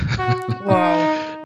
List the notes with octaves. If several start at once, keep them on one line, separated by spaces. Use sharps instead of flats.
F#4
D#4